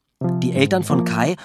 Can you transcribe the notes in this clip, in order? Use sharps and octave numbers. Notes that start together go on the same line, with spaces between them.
C3 F3
G#2
F3 A#3